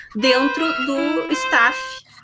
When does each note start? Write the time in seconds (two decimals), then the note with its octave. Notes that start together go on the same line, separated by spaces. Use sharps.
0.21 B4 C5
0.59 E5 F6
0.95 E4
1.31 C5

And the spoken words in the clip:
dentro do staff